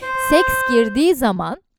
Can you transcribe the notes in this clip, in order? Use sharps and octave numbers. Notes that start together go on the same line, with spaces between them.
C5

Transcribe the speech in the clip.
seks girdiği zaman